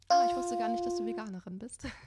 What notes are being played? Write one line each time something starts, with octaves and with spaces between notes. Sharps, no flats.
F4